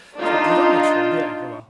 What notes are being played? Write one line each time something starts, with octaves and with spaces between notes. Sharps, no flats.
D4 D#4 F4